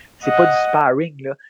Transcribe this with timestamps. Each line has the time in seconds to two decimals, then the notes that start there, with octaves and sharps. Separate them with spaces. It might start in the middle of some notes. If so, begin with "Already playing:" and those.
0.22 D#5 F#5